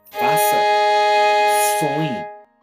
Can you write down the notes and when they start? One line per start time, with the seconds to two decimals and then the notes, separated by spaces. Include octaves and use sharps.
0.16 G#4 D#5